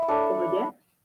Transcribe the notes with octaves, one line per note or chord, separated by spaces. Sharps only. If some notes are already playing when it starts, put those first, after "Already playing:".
Already playing: E4
D4 A4 C#5